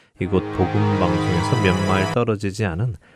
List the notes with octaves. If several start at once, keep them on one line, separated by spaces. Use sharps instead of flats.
G#2 D#3
B5
G#2 E3